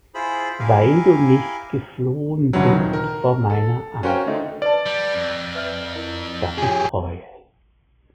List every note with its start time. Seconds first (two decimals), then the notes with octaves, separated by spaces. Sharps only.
0.15 E4 F4 G#4 C5 B5
0.59 E4 G4 A#4 F5 G#5
2.53 D2 G2 E3 F#3
2.72 D#1 D#3
2.93 A#4
3.50 A4
4.03 C#4 F#4 A#4 C5 F5 G5
4.27 D3 A3 D#4
4.62 B4 D5 A5
4.86 G3
5.14 F2
5.55 B4 E5 F6
5.95 E4 A#4
6.58 F4 G4 G#4 C#5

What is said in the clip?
Weil du nicht geflohen bist vor meiner Angst. Das ist Treue.